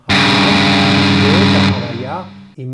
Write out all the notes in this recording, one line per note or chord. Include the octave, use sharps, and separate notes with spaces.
G2 C#3